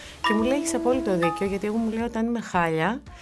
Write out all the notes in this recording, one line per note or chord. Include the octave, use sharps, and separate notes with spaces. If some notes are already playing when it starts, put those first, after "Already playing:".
E4 B5 D6 A#6
G#5 D#6 A6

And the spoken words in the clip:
Και μου λέει: Έχεις απόλυτο δίκιο, γιατί εγώ μου λέω όταν είμαι χάλια,